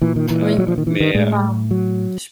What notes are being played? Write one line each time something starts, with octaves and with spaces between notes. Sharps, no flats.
A#2 E3
D#3
E3
F#3
F3
D#3
E3
D#3
A2 G#3
F#3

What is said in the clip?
Oui. Euh, mais euh, enfin, je